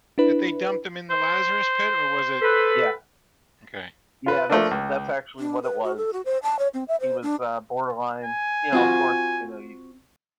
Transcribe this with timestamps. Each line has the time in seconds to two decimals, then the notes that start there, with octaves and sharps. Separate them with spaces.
0.18 D4 E4 B4
1.10 C5
2.41 A4 B4
4.26 F4 B4
4.50 F3 A3 A#3 D4
4.71 C#2
5.39 D4
5.63 B4
5.84 F#4
5.97 A4
6.13 F#4
6.25 C5
6.43 A5
6.59 C#5
6.74 C4
6.88 E5
7.01 C5
7.23 D4
8.25 G#5
8.73 C4 F4 F#4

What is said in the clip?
that they dumped him in the Lazarus pit, or was it? Yeah, Okay. yeah, that's that's actually what it was. He was uh, borderline. You know, of course, you know, you